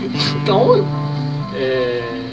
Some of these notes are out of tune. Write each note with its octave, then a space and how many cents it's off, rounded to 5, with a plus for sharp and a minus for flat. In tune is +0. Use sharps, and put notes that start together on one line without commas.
D3 -10